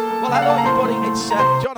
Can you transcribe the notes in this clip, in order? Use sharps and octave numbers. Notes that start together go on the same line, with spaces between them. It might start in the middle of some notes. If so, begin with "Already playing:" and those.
Already playing: A#3 A4 A5
A#3
C#3
F5
F#5
A#3 A5
A#5
A2 C5 C6
A3
A3
A3
A#5
C3 C5 C6